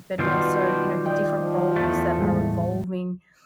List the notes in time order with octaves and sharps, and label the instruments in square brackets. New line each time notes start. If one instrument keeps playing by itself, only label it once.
[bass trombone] B2 [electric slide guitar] D#3 G3 F4
[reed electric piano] D5 D#5 G5
[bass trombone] F3
[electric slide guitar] E2 A3
[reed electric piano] A2 G3 G#3